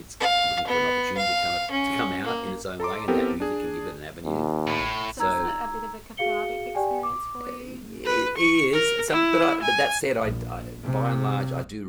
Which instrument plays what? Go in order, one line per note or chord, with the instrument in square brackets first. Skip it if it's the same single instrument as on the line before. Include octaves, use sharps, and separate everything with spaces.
[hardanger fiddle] F5
B3
F5
C#4
A#3
[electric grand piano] A4 A#5 C6 D6
B3 C4 E4 G4 A4 A#4
D4 G#4
[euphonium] D#2
[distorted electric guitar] A2
[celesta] D#4 A#5 E6 G#6
F#4 G#4 F5 C#7 G7
G4 D5 G5 G#5
D6
[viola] B4
C#6
A#4
E4
G#5
[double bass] A#1
C3